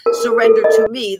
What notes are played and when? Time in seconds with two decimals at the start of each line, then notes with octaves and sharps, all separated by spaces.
0.06 A#4
0.44 A4
0.64 D#5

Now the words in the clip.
surrender to me.